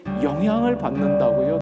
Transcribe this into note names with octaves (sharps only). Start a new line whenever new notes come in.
D2 C#3 G3 D4
D2 C#3 G3 D4